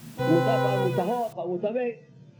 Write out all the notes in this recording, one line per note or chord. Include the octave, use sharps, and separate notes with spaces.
C3 C4 B4